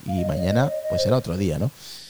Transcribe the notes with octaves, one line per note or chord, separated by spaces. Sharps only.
F5
D#5
C#5
D#5
D#5
C#5
D#5
D#5
C5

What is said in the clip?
Y mañana, pues será otro día, ¿no?